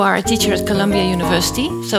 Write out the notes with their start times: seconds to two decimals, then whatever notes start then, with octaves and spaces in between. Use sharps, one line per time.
0.24 G#1 F2 A#3 G#4 A4 G5
0.39 F#3 C#4 F#4 G#4 D#5
0.74 E3 C5
0.91 D#2 C#3 D#4 A#4 F5 B5
1.23 G#1 F2 D#3 G#5 A#5
1.70 A#2 F4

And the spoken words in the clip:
are a teacher at Columbia University, so